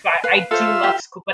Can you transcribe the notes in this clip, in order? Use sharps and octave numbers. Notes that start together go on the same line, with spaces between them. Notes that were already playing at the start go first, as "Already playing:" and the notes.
B4 F5
F4 A4 C5 E5
G4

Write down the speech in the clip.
I, I do love scuba